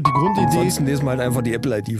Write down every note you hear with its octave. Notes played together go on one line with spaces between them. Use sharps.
C#6
B5
A5
D#2 G#5
B3
D#2